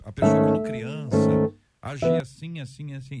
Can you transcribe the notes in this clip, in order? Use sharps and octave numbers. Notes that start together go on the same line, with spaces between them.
G#2 D#3 A3 C#4 E5
G#2 D#3 A3 C#4
E3 B3 E5